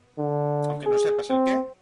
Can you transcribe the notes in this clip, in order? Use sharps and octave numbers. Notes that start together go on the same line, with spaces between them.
D3
G#4
C4